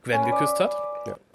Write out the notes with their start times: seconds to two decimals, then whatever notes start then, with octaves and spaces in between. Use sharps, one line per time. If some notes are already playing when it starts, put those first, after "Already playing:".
0.13 C#4
0.22 B4
0.32 D5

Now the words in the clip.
Gwen geküsst hat. Ja.